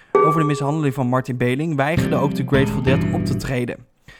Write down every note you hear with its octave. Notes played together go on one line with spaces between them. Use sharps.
G#4
C3 F3 G3
D#1 G#3
A1 G2 B2 E3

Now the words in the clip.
over de mishandeling van Martin Beling, weigerde ook de Grateful Dead op te treden.